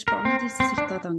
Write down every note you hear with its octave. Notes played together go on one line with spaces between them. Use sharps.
A#4
C4
C4
D4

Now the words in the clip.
Spannende ist, dass ich da dann